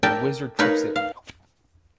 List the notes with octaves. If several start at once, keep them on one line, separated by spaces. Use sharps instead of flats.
A4 A#4 D5 E5 G5 A5
D#4 A#4 B4 C#5 F5
F5